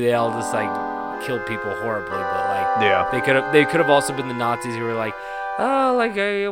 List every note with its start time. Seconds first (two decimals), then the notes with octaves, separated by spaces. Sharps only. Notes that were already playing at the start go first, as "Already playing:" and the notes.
0.13 G#3 B3 D4 G4
1.11 F4 G#4 C5
2.10 C4 G4 B4 D5
3.08 D4 G#4 C5 G5
4.06 F4 B4 F5 G#5
5.06 G4 B4 D5 G5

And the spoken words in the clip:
they all just like killed people horribly, but like Yeah. they could have they could have also been the Nazis who were like, oh, like uh,